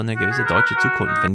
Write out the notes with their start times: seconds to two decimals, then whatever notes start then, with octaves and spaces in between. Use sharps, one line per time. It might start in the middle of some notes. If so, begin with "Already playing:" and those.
0.16 F#4
0.31 G#4
0.38 B4
0.46 A#4
0.56 B4
0.66 A#4
0.76 F#4
1.07 D#4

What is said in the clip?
eine gewisse deutsche Zukunft, wenn